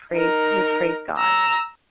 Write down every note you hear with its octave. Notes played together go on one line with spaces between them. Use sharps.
D#4 A#4
A#5 E6